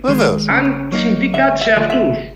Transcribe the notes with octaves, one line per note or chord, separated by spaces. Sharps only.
D#3 G#3
C#3
F#3 A#3 D#4
D2 E5
E5
D3 F3 A3
E5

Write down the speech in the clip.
Βεβαίως. Αν συμβεί κάτι σε αυτούς,